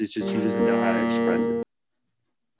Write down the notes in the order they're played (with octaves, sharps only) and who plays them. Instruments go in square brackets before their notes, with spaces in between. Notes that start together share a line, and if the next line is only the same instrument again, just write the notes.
[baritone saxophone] A#2 [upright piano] G3
[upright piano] A#3
A#3
A#3